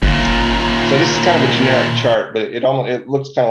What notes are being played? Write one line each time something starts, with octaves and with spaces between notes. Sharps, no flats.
G1 D#2 A#2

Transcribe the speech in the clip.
So this is kind of a generic chart, but it almost it looks kind of